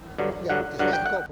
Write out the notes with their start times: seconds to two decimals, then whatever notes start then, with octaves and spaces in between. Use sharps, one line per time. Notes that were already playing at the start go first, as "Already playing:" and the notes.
0.18 G2 D3 F#3
0.49 G2 D3 F#3 F#5
0.79 G2 D3 F#3 F#5
0.93 G5
1.06 F#5